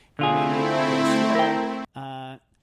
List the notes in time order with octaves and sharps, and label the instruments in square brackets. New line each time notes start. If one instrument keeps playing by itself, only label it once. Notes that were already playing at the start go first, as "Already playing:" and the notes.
[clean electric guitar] D3 F4 G#4 [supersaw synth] A3 C4 E4
[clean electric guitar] A#4 G5